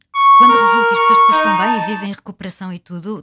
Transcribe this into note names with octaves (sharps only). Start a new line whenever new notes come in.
C#6
A#4
C#6
D#4
A5